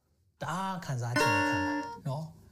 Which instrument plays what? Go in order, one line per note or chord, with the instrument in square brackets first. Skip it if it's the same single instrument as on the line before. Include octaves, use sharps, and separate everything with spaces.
[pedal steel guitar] D4 C#5 [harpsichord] A#4 C6